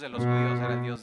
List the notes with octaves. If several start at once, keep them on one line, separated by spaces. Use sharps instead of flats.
B2